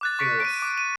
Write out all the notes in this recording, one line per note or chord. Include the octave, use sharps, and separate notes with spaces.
D6 F#6 A6
C#6 A6 B6 C#7 D7
D7 D#7
D6
D#7